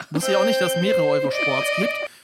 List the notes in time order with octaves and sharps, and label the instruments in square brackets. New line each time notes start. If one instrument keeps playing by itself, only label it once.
[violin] C4 G6
C5
D5 D#5